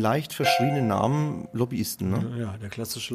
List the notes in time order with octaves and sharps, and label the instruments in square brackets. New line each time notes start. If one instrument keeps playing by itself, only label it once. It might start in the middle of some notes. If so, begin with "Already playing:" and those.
[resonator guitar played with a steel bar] C5 F5 F#5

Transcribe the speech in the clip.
leicht verschriebenen Namen Lobbyisten. Ne? Ja, der klassische